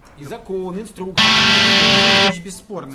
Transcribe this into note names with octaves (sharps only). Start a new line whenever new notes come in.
G3 A3